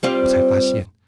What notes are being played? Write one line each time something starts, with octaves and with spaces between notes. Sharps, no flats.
G3 C4 F4